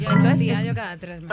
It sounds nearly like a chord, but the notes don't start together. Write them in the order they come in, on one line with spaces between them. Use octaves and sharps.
D3 F3 B2 C4